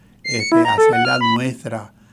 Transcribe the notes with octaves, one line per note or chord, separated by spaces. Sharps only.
C7
C#7
E4
A#5
A4
F#5
F6
B5